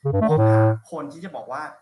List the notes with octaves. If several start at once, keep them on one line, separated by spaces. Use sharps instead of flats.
C#3
G2
A3
D#3
A2